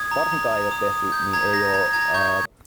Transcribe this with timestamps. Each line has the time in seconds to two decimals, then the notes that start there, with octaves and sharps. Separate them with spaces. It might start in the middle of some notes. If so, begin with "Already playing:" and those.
Already playing: D#6 G#6
0.11 A#5
0.31 A#5
0.51 A#5
0.72 D#6
0.92 D#6
1.12 G6
1.33 A#5 G#6
1.53 A#5 A#6
1.68 A#6
1.73 A#5 G#6
1.93 A#5 G#6
2.14 C#6 G6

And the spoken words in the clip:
varsinkaan ei ole tehty, niin ei ole äh,